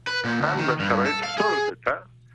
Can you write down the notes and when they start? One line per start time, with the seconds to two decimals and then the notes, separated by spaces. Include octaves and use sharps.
0.07 B4
0.25 A#2
0.41 D2
0.58 D#3
0.80 G2
1.06 A4
1.23 F5
1.38 G#4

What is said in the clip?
تن به شرایط صلح بده